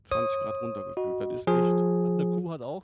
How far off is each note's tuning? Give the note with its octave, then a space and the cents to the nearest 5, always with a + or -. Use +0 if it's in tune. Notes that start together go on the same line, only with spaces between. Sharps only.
C#5 -35 D#6 +0
F#4 +0 D#5 +0 B5 -40
F3 +25 G#4 +0